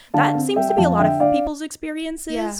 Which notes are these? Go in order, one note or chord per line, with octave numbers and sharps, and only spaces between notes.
D3 F5 A5
C4
G3 E5 G5
G5
F2 F5 A5
D3 E5 G5
D4 D5 F5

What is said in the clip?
that seems to be a lot of people's experiences Yeah.